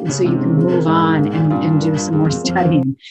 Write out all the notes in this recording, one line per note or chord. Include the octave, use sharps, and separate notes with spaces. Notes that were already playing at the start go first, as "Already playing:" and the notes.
Already playing: A#3 G4
C#3 C#4
G#2 C3
C#4
C#3
A#4
G#2 D#4
A#4
A#3
A#2
G#2
G2 F4
A#3
A#4
F4
G2 G#3
F2 F4
F2 F3
F3